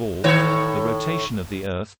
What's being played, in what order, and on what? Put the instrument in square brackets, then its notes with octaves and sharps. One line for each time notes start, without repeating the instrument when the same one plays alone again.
[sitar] A2 D#3 C#5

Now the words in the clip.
all, the rotation of the Earth